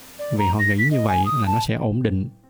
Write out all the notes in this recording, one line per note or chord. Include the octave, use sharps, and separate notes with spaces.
D5
A#5
A#6
B6
D#5
G#5
D#6
A5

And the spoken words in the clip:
Vì họ nghĩ như vậy là nó sẽ ổn định,